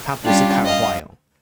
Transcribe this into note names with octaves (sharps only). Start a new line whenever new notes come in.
G3 C#4 D4 F4 G4
D#5 F5